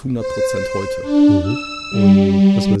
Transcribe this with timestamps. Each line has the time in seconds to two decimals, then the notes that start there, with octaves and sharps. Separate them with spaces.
0.19 C5
1.01 D4
1.41 E6
1.91 G3